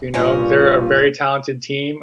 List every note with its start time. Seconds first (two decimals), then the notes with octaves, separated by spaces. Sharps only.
0.14 G2 A#2 C#4 F4 A#4